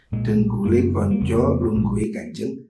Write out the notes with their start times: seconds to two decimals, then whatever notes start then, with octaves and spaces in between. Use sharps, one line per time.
0.12 B1 A#2 G#3
0.65 F#1 F#2 C#3 A#3
1.02 G#3
1.11 A#3
1.21 F#1 F2 C#3 B3
1.74 A#1 G#2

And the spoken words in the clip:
kulit konco lungguhi kanjeng